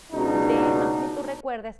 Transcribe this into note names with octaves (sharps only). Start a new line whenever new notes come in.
C#2 B2 D4 D#4